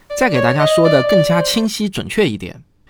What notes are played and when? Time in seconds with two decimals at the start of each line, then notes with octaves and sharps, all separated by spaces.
0.10 D5
0.35 C#5
0.60 D#5
0.85 D5
1.09 D5
1.34 C5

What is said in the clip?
再给大家说的更加清晰准确一点，